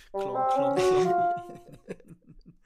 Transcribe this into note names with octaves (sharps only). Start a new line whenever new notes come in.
G3
C4
C#4
F#4
F4